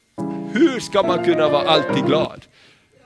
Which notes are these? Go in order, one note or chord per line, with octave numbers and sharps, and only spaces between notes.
C#3 E3 G3
A#2 F3 E5
F5
D#5
D5
C#5
C5
C3 D#3 G3 A#4
F4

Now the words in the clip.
Hur ska man kunna vara alltid glad?